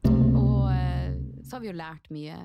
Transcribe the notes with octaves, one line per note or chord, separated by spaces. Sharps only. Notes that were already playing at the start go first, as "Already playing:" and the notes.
C#2 C3 A3 A#3